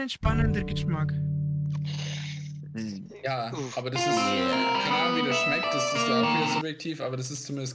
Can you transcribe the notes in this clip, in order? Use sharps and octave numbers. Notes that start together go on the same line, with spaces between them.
F#2 D3
F4
C4
A#4
G3
B3
E5
D5
A#3
D#3
C3